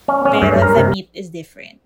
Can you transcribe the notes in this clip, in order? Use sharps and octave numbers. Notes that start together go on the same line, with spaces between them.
C#4
C#4
G2
A#4
C3